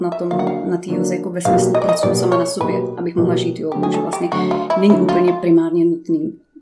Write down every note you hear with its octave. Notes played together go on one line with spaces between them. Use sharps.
E5
D3 F#3 A#3 D4 F5
F#5
F5
D3 F#3 A#3 D4
B2 F#3 A#3 D#4 G4 F5
D#5
D5
D#5
B2 F#3 A#3 D#4 G4 D5
C#5
B2 F#3 A#3 D#4 G4 B4
B2 F#3 A#3 D#4 G4
D3 F#3 A3 G4
G#4
A4
G4
D3 F#3 A3 F#4
F4
E4
D3 F#3 A3 E4
F4
F4